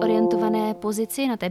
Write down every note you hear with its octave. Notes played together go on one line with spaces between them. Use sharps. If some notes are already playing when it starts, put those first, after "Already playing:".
Already playing: F3